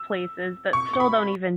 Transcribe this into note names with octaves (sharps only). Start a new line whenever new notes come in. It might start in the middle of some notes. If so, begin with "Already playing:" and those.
Already playing: E6
C#6
C#6
B5